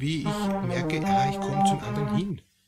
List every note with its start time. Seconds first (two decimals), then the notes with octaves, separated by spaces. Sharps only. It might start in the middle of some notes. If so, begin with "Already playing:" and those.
0.24 G#3 A#4
0.44 G3
0.64 F3
0.84 D#3
1.03 G3 G4
1.42 F4
1.52 G4
1.71 A#4
1.82 G#3 C5